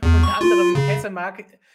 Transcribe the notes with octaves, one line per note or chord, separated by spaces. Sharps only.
E2
C#6
F4
C#3